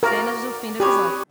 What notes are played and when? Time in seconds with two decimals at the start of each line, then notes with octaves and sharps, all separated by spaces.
0.03 F#4 A#4 D5 F5
0.80 G4 G#4 B4 C#5